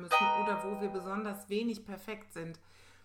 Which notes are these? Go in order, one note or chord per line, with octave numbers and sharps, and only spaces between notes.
B4 D#5 G5 A#5